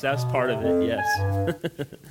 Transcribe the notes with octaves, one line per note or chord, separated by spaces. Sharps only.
B2
C3
F2
G#5
G2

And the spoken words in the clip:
That's part of it. Yes.